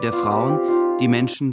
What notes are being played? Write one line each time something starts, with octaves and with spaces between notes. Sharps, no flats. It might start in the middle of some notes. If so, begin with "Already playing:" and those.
Already playing: B4 D5
B3 F4
C4 G4
C4 G4
D#4 F4